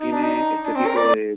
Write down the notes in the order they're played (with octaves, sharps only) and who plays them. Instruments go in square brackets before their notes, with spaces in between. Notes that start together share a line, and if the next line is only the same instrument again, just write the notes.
[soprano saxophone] D#4
D4
D#4
D4
C4
A#4
D5